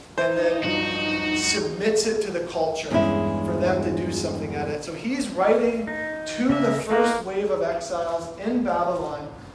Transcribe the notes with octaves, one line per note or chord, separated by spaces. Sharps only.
E3 D#4 C5
G2 F3 F#3 F#4
E2 G2 G#3 C#4 E4
D#4
C#3 A#3 E5
A#3 D#4 F4 F#4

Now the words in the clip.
and then submits it to the culture for them to do something at it. So he's writing to the first wave of exiles in Babylon,